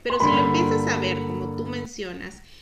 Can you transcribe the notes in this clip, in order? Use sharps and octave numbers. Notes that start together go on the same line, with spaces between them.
C6
G2 D3 G3 A#3 B5